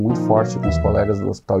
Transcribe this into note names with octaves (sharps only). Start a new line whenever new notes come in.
A#2 D#3 F3 D#4
B2 F#3 A#3
D#2 E3 E5
E5